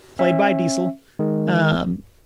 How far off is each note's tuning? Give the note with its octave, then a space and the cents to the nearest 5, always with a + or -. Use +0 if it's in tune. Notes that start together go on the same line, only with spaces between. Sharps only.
C#4 -35 E5 +0
D#3 +0 G#3 +0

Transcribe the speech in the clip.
played by Diesel, um,